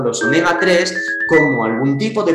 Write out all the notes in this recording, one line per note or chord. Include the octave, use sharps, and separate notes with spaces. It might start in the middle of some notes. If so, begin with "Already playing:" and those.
E4 G#4 C#5 G6
G#6
A6
G#6
A6
B6